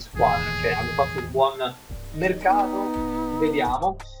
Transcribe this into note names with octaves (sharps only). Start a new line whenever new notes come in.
E1 A1 D#2 G#4
D#4
B3 D#4